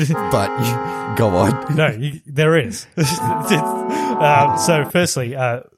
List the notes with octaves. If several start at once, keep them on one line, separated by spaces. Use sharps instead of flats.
C4 G#4 A#4
A4
B3
A3
F#3
F#5
D#4
D3
E3
C4
G#3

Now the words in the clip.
but go on. No, you, there is. uh, so, firstly, uh,